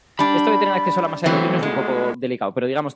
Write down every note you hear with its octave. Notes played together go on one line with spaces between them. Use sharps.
G3 D4 B5
B2 E3 F#3 A3 C4
G#3